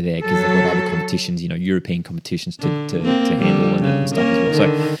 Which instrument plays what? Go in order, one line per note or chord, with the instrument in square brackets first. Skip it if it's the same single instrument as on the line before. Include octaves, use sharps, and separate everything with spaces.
[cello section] F#3 A4
[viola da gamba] D3
A#3 C4
D3 G3
C#3
A#3 C#4 A#4
D3 D#3